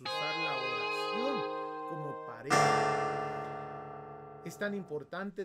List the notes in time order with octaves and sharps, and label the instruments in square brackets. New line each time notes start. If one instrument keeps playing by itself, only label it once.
[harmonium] D#3 C5 [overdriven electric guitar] G#4
[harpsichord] C#2 G#2 D3 A3 F4 D5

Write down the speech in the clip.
usar la oración como pareja? Es tan importante